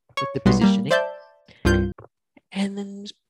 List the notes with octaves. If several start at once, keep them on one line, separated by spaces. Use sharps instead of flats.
C#5 C#6
B1 G3 B3 F#4 C6
G3 A#3
C5 D5 E5 A5 G6
C2 G2 F4 G6